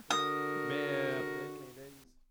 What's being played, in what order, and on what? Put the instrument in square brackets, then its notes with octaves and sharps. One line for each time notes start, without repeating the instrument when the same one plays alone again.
[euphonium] D3 [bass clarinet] F#4 [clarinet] A#4 [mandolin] D#6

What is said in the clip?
Mais, euh, Clin d'œil, clin d'œil.